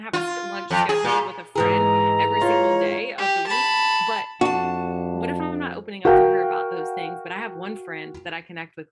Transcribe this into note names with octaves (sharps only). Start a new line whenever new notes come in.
F4
F2
G#4
A#2
G#2 E3 G#4 A#5
F4 C#5
G4
A5 B5
F2 D4 F#4 A5
F#4 A#4 F5 G5